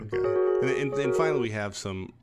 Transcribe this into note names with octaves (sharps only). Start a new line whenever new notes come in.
F#4 A#4
G#4 C#5
F#4 A#4
G#4
G#4 C#5
F#4 A#4
F#4 A#4
F#4 A#4